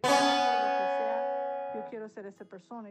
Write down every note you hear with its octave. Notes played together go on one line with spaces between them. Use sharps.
B3 C#4